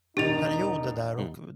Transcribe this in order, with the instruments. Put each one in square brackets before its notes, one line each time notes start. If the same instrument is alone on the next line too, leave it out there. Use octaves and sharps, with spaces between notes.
[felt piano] E1 D#3 A6 [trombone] D#4 [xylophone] G4 F7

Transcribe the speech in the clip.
perioder där och Mm.